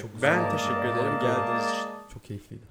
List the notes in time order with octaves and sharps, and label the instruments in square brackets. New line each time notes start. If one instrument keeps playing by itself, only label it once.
[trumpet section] G#3 A#3 D5 A5 D#6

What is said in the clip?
Çok güzel ben teşekkür ederim harikaydı. geldiğiniz için. Çok keyifliydi.